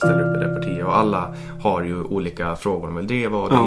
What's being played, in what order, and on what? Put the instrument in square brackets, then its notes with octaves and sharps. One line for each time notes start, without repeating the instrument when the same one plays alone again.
[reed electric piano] C3 E3 F4 D5 F6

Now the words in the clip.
ställer upp i det partiet och alla har ju olika frågor de vill driva och det är Ja.